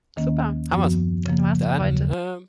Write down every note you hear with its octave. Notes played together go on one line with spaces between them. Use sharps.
D#2 D#3 A#3 C#4
F#2 F3 B3 F#4
C#3 F3 A#3
D#2 C#3 F#3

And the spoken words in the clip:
Super. haben wir's. Dann war's für Dann heute.